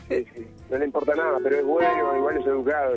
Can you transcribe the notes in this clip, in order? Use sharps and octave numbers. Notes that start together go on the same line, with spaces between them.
F#4 G#4
F4 A#5